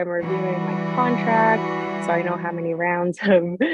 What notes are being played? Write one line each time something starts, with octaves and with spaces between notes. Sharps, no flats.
E3 G3 F#4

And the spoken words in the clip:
I'm reviewing my contract so I know how many rounds of